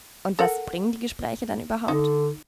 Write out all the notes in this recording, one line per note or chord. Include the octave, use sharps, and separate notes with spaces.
A4 A#4 F#5
D3 D#4